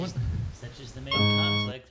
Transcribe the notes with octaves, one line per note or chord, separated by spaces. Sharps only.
G#2 C#6